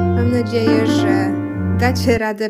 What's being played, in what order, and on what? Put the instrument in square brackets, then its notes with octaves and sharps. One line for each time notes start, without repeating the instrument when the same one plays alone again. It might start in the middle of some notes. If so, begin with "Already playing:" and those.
Already playing: [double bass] F#2 [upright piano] F4
[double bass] G#2
[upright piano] D4
C#4
D4
D4
F4
D4
[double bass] F#2